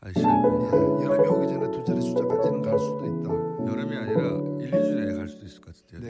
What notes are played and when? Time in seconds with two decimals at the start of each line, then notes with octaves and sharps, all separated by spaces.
0.16 B2 F#3 A3 D4
0.24 A5
0.29 G#5
0.44 B4
0.73 D3 G#3 C#4 E4 B4
1.09 C#5
1.19 B4
1.29 F#3 C#4 E4 A4
1.58 A4
1.87 B2 F#3 B3 E4
2.16 B4
2.30 A4
2.38 C#5
2.43 D3 A3 D4 B4
2.66 C#5
2.72 B4
3.02 C#3 E3 B3
3.29 A4
3.58 B2 A3 C#4 E4
4.07 A4
4.15 D3 F#3 C#4 E4 B4
4.72 F#3 A3 D4 C#5